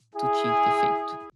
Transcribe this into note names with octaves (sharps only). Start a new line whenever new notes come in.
E4 G#4